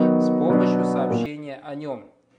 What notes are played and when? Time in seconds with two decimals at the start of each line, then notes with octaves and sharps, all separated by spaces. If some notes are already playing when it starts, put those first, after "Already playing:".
Already playing: D#3 F#3 B3 D#4
0.49 B2 F#3 B3 D4
1.10 A#2